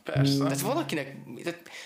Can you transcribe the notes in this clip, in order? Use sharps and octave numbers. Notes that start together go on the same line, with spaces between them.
C#3